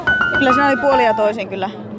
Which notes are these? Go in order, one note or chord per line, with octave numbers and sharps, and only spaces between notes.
F#6
F6
F#6
D#6
A5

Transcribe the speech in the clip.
kyllä siinä oli puolia toisin kyllä.